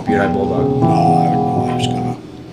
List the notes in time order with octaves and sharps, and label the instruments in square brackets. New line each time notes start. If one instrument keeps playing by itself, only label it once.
[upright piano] E2 [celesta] G5
[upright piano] E1
C#3
[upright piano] E3 [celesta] G5
[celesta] F#5
F5
[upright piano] E2 [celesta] F#5
[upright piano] E1
B2
B1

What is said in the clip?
a Butte High Bulldog? No, I knew I was gonna.